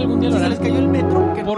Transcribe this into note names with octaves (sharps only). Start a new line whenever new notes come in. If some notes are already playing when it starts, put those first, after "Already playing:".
Already playing: F#2 E3 C#4
F#2 E3 C#4
G#4
F#4
E4 G#4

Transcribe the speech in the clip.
algún día lo Si se harán. les cayó el metro, que no